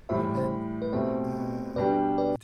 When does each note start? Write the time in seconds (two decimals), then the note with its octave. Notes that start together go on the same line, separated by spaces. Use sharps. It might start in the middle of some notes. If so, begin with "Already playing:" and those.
0.09 A2 E3 G3 C5 E5
0.37 C5
0.82 B4
0.92 B2 A3 C4 G4 C5
1.76 B2 G3 D4 G4 B4 D5
2.18 B4 D5